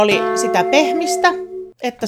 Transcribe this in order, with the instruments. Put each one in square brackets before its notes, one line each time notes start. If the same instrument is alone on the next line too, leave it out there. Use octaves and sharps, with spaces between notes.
[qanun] A3 [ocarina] F#4 [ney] F5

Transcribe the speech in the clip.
oli sitä pehmistä, että